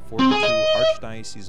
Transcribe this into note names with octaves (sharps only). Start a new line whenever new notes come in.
C4
G#4
D#5